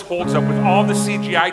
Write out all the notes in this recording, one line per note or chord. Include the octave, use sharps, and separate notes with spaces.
C#3 G#3